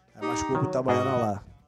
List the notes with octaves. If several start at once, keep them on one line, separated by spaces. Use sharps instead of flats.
D#4 G4
D#3 F#3
G#2 D4 F#4 G#4 D#5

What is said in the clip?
Aí machucou com o Itabaiana lá.